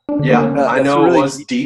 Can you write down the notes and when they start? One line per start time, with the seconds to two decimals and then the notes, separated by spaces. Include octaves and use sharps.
0.09 D4
0.19 D3
0.30 A#3
0.41 C#4